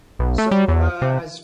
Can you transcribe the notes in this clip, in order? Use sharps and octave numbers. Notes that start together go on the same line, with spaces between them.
B1
A3
G3
E2
C3